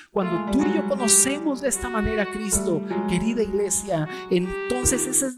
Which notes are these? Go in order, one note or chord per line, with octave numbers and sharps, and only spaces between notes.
A3 F4
G#3
G3
F#3 G#3 F#4
G4
F#4
G3 A3
F#3 G#3
F#4
G4
D#3 F3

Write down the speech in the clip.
Cuando tú y yo conocemos de esta manera a Cristo, querida iglesia, entonces esa es